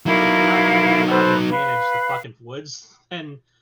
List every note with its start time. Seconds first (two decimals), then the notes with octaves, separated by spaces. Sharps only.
0.06 F#3 D#4 E4 A#4 F5
1.08 A4 B4 C5
1.48 B4 F5